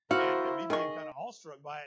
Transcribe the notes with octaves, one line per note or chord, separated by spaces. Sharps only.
E4 F#4 A#4 C5 F5
D#3 G#4 D#5 C#6